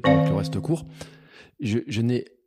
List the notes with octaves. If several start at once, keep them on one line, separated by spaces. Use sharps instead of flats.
D#3 C4 D5 F5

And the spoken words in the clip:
pendant que le reste court, je, je n'ai